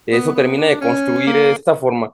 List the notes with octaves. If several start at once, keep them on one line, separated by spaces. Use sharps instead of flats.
B3
B3
D4
C#4
A#3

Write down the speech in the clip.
Eso termina de construir esta forma.